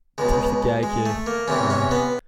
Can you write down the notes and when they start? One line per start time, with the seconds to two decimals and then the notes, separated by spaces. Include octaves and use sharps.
0.18 C#2 B2 G#3
0.83 G#3
1.06 A3
1.27 A#3
1.48 E2 C3 E3 C#4
1.70 C#4
1.91 B3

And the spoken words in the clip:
terug te kijken naar